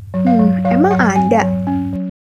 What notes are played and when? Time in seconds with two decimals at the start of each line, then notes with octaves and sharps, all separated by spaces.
0.14 F#3
0.27 F5
0.39 F#3
0.65 F#3 F5
0.90 F#3 F#5
1.16 C4 G#5
1.42 F#3
1.67 C#4
1.93 F#3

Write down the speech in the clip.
Hmm, emang ada?